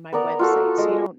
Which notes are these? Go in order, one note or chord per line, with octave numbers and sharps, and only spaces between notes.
B3 A#4 D5 A#5
F4 F#4 A4
G#3 D#5